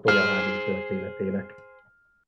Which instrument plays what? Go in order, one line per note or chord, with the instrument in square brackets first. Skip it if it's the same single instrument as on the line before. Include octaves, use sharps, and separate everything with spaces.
[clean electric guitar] G#4 C5 [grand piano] F6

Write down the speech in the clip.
Tonya Harding történetének.